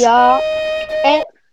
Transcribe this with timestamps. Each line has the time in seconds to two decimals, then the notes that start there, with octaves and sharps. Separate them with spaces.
0.21 D#5
0.91 D#5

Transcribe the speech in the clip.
Ja. Äh,